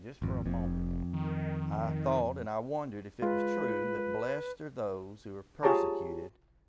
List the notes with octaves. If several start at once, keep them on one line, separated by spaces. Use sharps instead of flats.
G#1 F2
F1 F2
D#3
G#3 F4 B4
F4 G4 G#4 C#5 A5 A#5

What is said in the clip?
just for a moment, I thought and I wondered if it was true that blessed are those who are persecuted